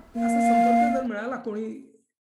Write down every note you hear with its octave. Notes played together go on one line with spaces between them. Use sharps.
A#3 F5